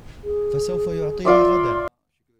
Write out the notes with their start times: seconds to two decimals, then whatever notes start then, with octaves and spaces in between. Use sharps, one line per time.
0.24 G#4
1.25 F4 D5 E5 C6